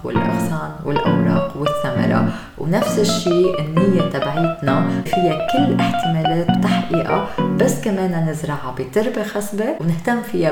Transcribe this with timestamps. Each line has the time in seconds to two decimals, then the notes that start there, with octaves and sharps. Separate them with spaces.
0.15 A2 F3 A#3 C#4 A#4
0.96 A#4
1.05 A2 F3 A#3 C#4 B4
1.36 C#5
1.66 D5
1.96 A2 F3 A#3 C#4
2.82 D5
2.86 A2 F3 A#3 C#4 D#5
3.09 E5
3.27 E5
3.31 D#5
3.44 C#5
3.54 D5
3.77 B2 F#3 A#3 C#4 C5
4.00 D5
4.22 D#5
4.37 F5
4.44 E5
4.67 B2 F#3 A#3 C#4 E5
5.13 F5
5.31 D#5
5.40 E5
5.48 F5
5.57 B2 F#3 A#3 C#4 F#5
5.80 F5
5.94 F5
6.03 F#5
6.25 F#5
6.48 B2 F#3 A#3 C#4 F#5
6.71 F5
6.94 E5
7.10 A#4
7.16 B4
7.38 D3 F#3 A#3 C#4 B4